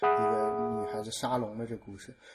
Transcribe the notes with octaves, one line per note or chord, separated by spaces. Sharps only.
G#4 E5 F#5 B5 D#6